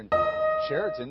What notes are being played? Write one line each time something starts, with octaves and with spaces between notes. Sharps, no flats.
D#5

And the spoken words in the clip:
in Sheraton.